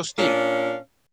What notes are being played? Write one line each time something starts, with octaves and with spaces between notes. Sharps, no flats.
A#2 C#4 D4 F5